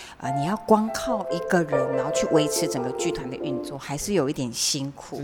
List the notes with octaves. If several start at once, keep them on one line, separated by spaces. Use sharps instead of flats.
F5 A5
E5 G5
C5 E5
A4 C5
A#4 D5
C5 E5
C5 E5
A4 C5
F4 A4
G4 A#4
F4 A4
C4
D4 F4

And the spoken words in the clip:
呃，你要光靠一个人，然后去维持整个剧团的运作，还是有一点辛苦这。